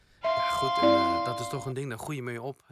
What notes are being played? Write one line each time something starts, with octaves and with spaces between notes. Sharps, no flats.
E5 F5 C6
C4 E4 D5